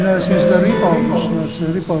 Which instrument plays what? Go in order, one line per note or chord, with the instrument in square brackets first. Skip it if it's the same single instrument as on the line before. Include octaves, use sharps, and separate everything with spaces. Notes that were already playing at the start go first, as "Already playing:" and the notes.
Already playing: [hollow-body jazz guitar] C#5 D#5
F2
G#2 C5 D5
F#3
D#3 A4 B4
A3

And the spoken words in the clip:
näe siin seda riba, kus näed, see riba